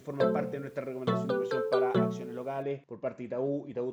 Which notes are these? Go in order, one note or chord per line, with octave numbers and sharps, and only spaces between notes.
B2 F#3 A3 A4 C5
B2 F#3 A3 F#4 A4
G4 B4
A4 C5
G4 B4
B2 F#3 A3 F#4 A4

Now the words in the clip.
forman parte de nuestra recomendación de inversión para acciones locales por parte de Itaú, Itaú